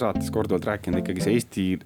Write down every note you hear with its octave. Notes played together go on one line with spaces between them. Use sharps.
F2 D3 A3 C4
F3 A3
E3 G3